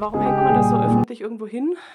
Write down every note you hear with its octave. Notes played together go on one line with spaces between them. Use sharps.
C#3 G#3 G#4
G4
G4
A#2 G3 G#4
A#2 G3